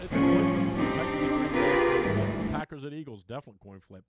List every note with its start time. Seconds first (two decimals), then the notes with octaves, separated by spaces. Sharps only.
0.10 A2 F3 G3 C#4
0.75 C4 D4 D#4 G4
1.51 C4 F4 G4 G#4 A#4 B4
2.02 D2 G#2 E3 G3